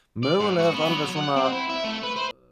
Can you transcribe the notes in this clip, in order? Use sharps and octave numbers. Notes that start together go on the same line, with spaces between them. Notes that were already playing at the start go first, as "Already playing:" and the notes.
D5
G#2
F#4
B3
F#3
F#5
C4
E4
E5
A3
B4
C5